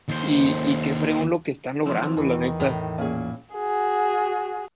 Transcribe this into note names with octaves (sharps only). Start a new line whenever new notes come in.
D#2 C5
E3 F3 C4
E2 D#3 E3
A2
A#2 C#4 G#4
F#4 G#4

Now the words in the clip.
Y, y qué fregón lo que están logrando, la neta.